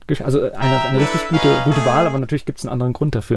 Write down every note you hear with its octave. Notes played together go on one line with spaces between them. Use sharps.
E5 G5 A#5
D4 E4 A4 B4
C#4 D#4 B4 F5
A3 G#4